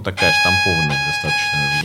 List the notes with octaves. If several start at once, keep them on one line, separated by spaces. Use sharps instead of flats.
G#5
G#5
G#5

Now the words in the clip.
такая штампованная, достаточно